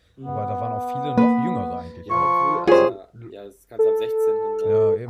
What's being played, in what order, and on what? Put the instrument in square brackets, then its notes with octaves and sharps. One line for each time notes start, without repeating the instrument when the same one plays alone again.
[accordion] B3
[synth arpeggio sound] A#3 [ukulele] B4
[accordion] F3 F4 [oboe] C#6
[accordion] F#2 G3 C#5 [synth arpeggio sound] F4 [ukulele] G#4 C5
[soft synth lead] A4